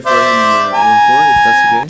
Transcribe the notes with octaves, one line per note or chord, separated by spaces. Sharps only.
C5 D5 E5
G#5 A#5